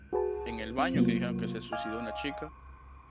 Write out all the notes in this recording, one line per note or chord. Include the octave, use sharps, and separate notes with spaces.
F#4 G#4 B4 A5
C4
C3 F#3 A#3 B3 F4
D#5 F5 G#5 D6 F6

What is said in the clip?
en el baño que dijeron que se suicidó una chica,